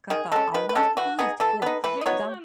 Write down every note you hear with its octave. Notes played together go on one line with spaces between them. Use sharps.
D#3 G#4
G#3 C#4 A4
D#3 B4
B4
G#3 C#4 A4
E3 F#4
B3 D#4 G#4
E3 A4
B3 D#4 B4
E3 B4
D#5
B3 D#4 C#5